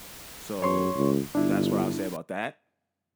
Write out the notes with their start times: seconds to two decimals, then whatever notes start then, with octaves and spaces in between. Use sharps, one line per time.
0.62 F#2 C#5 C6 C#6
0.96 C#2
1.35 G1 D4 E4